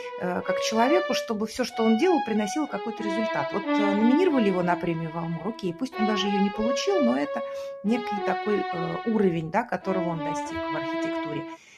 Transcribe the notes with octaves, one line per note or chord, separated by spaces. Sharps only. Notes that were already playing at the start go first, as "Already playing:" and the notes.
Already playing: B4
C#5
D5
F#5
G#5
F#5
G#4
E4
D4
D4
E4
E4
F#4
G#4
C#5
D5
C#5
G#4
F#4
E4
D4
E4